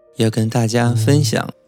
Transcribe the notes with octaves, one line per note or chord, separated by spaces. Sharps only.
A2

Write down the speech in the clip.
要跟大家分享。